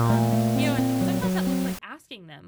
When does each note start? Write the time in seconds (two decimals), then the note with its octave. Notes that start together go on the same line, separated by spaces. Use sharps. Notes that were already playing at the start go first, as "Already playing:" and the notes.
Already playing: A#2
0.10 A3
0.32 A3
0.56 C4
0.78 C4
1.01 F#3
1.23 F#3
1.47 C4